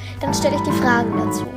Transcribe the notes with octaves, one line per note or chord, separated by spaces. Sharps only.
A#5
A2 E3 G3 A5
A#5
B5
A2 E3 G3 C6
G#2 D#3 F#3 A3 C#6
B5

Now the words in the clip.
dann stelle ich dir Fragen dazu.